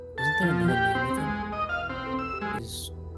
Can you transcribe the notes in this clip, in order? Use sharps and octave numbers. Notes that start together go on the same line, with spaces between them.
A5
F3
G4
C4
G#3
D#5
F5
C4
E6
G#3